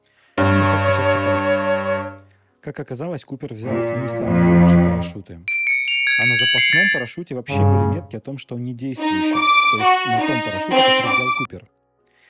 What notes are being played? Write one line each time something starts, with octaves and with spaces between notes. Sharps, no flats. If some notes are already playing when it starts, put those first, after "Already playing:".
G2 C#5
A#2
F2
D7
C#7
F7
G#6
C#7
F#7
C7
A6
G2 C#3
D#4
D6
F#4
D#4
C4
D6